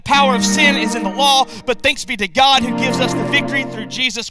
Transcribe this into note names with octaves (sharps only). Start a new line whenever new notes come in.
G3 A#3 D#4 A#4
C3 F3 A#3 D4 F4